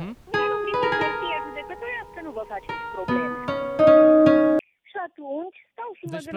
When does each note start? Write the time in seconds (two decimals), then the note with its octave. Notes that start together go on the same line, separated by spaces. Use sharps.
0.34 G#4
0.74 B4
0.83 A#4
0.92 G#4
1.01 A#4
2.69 A#4
3.08 B3
3.48 C#4
3.79 D#4
3.87 C#4
4.26 C#4